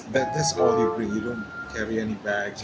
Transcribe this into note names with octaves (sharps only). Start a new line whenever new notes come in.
E5 G#5
F4 A4 D6
F6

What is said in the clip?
That, that's all you bring. You don't carry any bags.